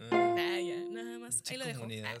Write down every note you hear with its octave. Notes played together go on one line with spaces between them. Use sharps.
F4 F5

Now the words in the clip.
Ah. Ah, ya, nada más. Ahí lo dejo.